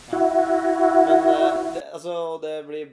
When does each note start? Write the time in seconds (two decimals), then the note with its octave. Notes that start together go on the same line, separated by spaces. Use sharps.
0.13 E4 F#4